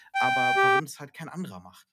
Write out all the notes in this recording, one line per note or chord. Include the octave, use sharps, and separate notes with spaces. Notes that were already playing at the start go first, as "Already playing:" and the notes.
G5
G4